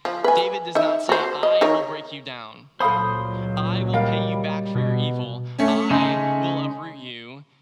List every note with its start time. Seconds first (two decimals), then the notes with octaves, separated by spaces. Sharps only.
0.05 F3
0.24 B4 G#5
0.75 D#4 E5
1.09 F#4 C5
1.43 D#5
1.61 D#4 A#4 C#5
2.80 C#2 A#2 F#3 A4 C5 F5 B5 D#6
3.94 G3 A#4 D#5 F5
4.75 B2
5.59 A3 C#4
5.90 C#3 G#3 D#4